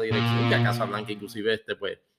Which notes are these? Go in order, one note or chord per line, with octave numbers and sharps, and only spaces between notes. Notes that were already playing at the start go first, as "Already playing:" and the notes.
A#2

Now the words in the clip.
dirección. Ya Casa Blanca, inclusive, este, pues,